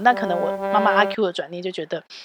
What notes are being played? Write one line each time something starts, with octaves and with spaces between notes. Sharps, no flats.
G3
G3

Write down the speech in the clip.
那可能我妈妈阿 Q 的转念就觉得